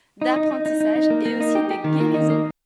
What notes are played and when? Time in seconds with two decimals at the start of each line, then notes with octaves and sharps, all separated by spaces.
0.21 D#4
0.36 D#4
0.51 D#4
0.66 D#4
0.81 D#4
0.96 D#4
1.10 A#3
1.25 A#3
1.40 D#4
1.55 G4
1.71 G4
1.84 D#3
2.00 A#3
2.14 D#4
2.30 A#3